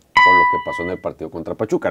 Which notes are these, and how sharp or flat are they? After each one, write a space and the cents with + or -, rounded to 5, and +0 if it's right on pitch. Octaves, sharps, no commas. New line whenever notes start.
B5 +5